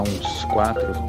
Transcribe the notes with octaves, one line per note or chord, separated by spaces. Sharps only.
G#5
G5
B4